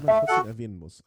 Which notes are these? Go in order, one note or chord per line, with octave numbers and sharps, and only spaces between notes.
A3 E5
F#4 A4 F#5